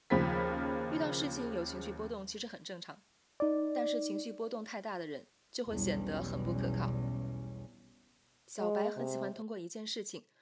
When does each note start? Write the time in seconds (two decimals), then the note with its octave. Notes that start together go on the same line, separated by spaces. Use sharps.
0.10 D#2 C#3 F3 B5 B6
3.40 D#4 D5
5.71 B1 E2 B2 G3 C#4
8.59 G#3
8.97 C3